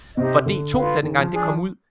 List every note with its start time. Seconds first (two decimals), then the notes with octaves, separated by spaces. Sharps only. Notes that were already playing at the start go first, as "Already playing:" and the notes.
0.17 C3 D#4 G4 C5 D#5
0.46 D3
0.75 F4 B4 F5
1.03 D#3
1.18 F3
1.33 D4 G#4 D5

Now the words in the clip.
fra D2, da dengang det kom ud,